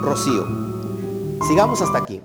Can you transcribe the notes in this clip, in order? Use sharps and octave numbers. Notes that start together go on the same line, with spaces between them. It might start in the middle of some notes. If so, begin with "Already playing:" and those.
Already playing: A2 F#3 G#3 C#6 D#6
F#3 E6
F#3 D#6
A2
F#3
G3
G3
D2
D2 C6
D2 B5
C6
G3 D6